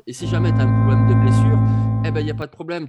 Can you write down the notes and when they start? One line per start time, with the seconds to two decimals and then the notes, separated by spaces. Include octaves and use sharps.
0.21 A1 C4